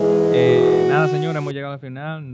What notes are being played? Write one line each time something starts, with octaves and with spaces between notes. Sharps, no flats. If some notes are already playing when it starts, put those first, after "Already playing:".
Already playing: G#2 E3 G#3
F#4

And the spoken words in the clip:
Eh, nada, señores, hemos llegado al final.